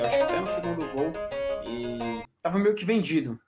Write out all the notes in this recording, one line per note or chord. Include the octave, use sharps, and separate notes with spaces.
A#3
C#4
D#4
A#2 F4
F3 G#3
A#2
F3 G#3
C#3
G#3
C#3 C#4
G#3
A#2
G#3
A#2 A#3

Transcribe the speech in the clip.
Acho que até no segundo gol e estava meio que vendido.